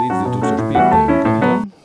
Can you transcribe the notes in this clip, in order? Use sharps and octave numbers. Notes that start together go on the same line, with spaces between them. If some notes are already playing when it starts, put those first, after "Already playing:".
Already playing: A5
F#3 C#4 F#4
B2
A3 C#4 F#4
A2
E3 G3 B3 F#4 F#5
A3 A5
C#4 E4
A2
F#3 B3